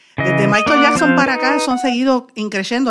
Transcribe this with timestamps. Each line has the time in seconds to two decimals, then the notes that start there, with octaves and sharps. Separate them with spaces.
0.18 C#3 E3 D#5
0.54 D#5
0.66 A#3 D4 D5 F#5
0.95 F3 C4 F5 G6
1.26 D#4 B4
1.71 F#5